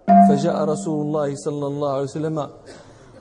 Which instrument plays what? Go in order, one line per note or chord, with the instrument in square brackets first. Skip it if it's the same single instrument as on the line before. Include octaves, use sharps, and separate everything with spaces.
[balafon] G3 F5